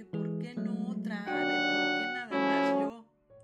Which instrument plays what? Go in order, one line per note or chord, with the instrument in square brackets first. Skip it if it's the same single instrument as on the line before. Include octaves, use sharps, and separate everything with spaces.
[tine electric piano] E3 G#3 G#4
F#3 G#3 A3
[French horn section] D#2 F#3 D4 [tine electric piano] F#4 G5 [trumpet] F#5
[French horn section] F3 A3 C#4 [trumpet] E4 [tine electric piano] F#4 C#5